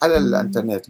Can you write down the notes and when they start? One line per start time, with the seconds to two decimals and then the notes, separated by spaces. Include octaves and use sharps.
0.15 G3